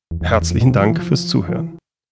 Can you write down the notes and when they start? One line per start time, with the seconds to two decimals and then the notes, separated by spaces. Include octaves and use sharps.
0.11 E2
0.21 E2
0.31 F2
0.41 E2
0.51 F2
0.61 B2
0.70 C3
0.80 F3
0.90 E3
0.99 F3
1.48 F3
1.57 E3